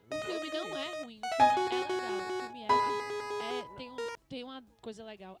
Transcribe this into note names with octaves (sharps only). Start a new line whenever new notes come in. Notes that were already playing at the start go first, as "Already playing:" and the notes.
D#5
F#5
E5
D#5 G#5
F#4
F#4
F#4
G#4 B5
A#4